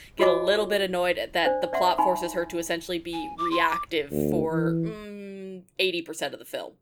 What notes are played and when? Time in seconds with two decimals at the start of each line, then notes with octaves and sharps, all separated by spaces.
0.20 F4 F#4 C#5 D#5 G#5 D6
1.45 D4 C5 D5
1.73 D5 E5 F#5 C6
1.98 D#4 G#5 B5 C6
3.13 G#5
3.38 D6
3.51 C6
3.70 D6
4.12 D2
4.51 E3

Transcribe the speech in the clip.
get a little bit annoyed that the plot forces her to essentially be reactive for mm, eighty percent of the film.